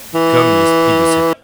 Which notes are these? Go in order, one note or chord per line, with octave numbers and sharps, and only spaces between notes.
E3